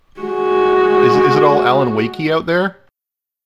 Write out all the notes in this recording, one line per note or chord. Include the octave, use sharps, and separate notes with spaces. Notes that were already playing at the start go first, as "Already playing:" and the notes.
G#3 F#4